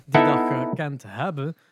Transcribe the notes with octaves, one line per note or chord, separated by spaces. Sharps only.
B3 D#4 E4 A4 E5 F#5